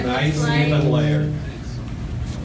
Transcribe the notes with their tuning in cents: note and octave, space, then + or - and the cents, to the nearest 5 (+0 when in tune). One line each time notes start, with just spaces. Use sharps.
D3 +35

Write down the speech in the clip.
Nice, like. even layer.